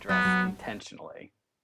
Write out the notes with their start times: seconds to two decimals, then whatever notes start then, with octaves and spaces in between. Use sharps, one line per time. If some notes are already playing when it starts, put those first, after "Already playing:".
0.09 F#3 B3
0.25 F#3